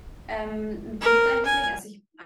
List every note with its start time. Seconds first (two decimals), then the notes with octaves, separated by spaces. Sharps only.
1.01 A#4
1.46 G#5